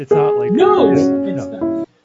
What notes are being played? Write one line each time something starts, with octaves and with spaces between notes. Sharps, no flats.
G#4
F#4
C#4
C#4
E4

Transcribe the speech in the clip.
It's not like No, it's it's no. not.